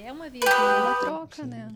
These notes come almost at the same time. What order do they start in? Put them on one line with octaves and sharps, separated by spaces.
B4 G4 B3